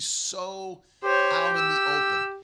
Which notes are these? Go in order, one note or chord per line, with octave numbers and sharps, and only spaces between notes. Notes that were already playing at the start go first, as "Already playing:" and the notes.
G4 C5 C#5
E6